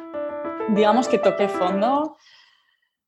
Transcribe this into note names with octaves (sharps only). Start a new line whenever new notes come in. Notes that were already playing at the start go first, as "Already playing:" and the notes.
Already playing: E4
D4
D4
E4
A4
D5
E5
D5
E5
G4
E4
D4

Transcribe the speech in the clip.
digamos que toqué fondo,